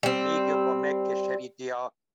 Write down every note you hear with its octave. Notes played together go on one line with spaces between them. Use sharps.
G3 C4